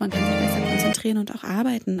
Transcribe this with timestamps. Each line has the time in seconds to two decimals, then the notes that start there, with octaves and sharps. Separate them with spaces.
0.11 F2 D#3 G#3 D5 F5
0.62 D#5 F#5